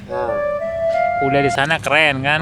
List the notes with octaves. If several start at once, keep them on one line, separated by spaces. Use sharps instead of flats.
C#5
D5
E5
F5